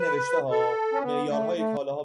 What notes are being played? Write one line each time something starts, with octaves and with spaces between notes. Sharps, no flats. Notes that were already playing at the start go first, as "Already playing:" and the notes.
Already playing: B4
A4
C#4
B3
A3
A3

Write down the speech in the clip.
نوشته ها معیارهای کالاها